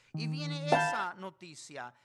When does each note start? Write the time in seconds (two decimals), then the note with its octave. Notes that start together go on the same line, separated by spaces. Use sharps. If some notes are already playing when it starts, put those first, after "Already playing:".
0.14 D#3
0.72 F5 A5 B5 G6